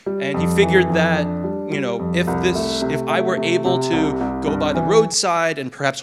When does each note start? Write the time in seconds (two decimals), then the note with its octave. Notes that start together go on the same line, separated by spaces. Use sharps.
0.06 G3
0.34 F2
0.62 E3
0.90 F2
1.17 D4
1.44 G3
1.72 G3
1.99 F2
2.27 C2
2.55 A3
2.82 C3
3.10 A3
3.37 C3
3.65 C3
3.93 C2
4.20 C2
4.47 G2
4.75 E3